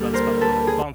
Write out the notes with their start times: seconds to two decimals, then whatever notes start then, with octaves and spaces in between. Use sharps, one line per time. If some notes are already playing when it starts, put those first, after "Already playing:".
Already playing: D3 G3 A#3
0.14 A#4 C5
0.41 A4 B4
0.67 G#4